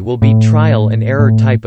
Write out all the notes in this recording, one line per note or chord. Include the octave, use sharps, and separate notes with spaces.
A2
A2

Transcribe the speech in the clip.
will be trial and error type